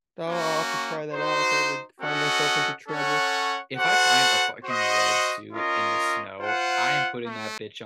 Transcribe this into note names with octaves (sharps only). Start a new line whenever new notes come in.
A#3 C#4 F#4
D#4 F#4 C5
C#4 F#4 A4 D#5 F#5
C#4 A4 C#5 F#5
F#4 A4 C5 F#5
F#4 C5 D#5 F#5
C#4 F4 A#4 D#5
F4 C5 F#5
A3